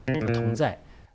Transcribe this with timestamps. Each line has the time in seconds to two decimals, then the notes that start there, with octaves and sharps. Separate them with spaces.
0.08 C3
0.14 D#3
0.21 A2
0.28 A#2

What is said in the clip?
和同在，